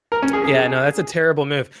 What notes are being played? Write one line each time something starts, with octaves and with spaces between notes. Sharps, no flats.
A#4
C#4
G#4
G#4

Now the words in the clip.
Yeah, no, that's a terrible move.